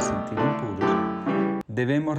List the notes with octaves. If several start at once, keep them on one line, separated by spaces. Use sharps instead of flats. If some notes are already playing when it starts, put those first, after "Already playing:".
Already playing: B2 A3 D4 G4
D3 A3 D4
F#2 D3 A3 E4 G4
C#3 E3 G3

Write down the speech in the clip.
sentir impuros, debemos